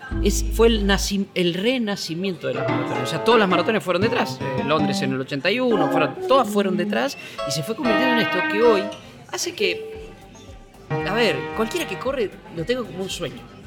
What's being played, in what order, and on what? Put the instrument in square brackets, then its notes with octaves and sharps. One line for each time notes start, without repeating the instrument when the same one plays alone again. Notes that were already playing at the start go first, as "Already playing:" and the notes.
[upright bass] G#1 E4
[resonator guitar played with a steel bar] A4 A#4 D5 E5
C3 D#3 G#3 D4 E4 F#4
A2 A3 G#4 C#5
F4 A4 B4 C#5
A#2 D#4 F5
[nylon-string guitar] C3
C#3
A#3
G3
[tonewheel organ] C#4 F4 C5 D#5 G5 G#5
F#4
G#3
[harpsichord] C#5 E5 C#6
[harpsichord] E3 G4 E5 [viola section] D#4
[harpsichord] C5 E5
[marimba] A4
[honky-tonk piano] D#3